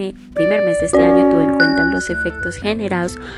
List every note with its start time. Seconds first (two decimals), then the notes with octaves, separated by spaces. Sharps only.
0.36 D5
0.93 C#4 F#4 D5
1.60 F#6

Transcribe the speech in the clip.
primer mes de este año tuvo en cuenta los efectos generados